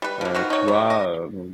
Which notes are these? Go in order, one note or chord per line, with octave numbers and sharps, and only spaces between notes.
G3 B4
F3 A#3
D#3 F3 F#4
D#4 C#5
G3
D#5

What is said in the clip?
tu vois,